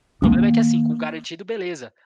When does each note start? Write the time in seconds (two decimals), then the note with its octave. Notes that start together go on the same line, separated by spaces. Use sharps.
0.22 D#3 A#3